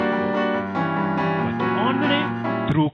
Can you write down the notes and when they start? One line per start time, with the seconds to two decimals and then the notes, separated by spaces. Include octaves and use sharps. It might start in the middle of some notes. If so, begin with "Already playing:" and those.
Already playing: G3 A#3 D4 F#4
0.12 G3
0.33 A#3 D4 F#4
0.54 G2
0.75 E3 G3 C#4
0.96 G2
1.17 E3 G3 C#4
1.39 A#2
1.59 F#3 C#4 F#4 B4
1.81 A#2
2.01 F#3 C#4 F#4 B4
2.23 A#2
2.44 G3 C#4 E4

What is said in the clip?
of God. But only through